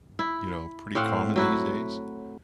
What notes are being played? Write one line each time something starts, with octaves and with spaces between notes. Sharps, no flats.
E4
A2 C4 F5 F#5
F#3 E4 F#4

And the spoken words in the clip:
you know, pretty common these days.